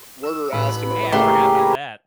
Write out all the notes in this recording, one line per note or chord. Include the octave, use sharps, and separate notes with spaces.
E6
A1 A2 B4 B5
C#3 A3 A#3 G4 C6
G#5 A#5 B5